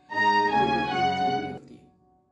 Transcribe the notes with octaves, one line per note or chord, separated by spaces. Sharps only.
G#2 G#3 D#4 A#5
D#2 C#3 A#3 C#4 G#5
F#2 C#3 G#3 F#5